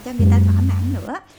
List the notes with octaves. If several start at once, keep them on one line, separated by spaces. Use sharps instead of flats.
F#2 G#3 A#3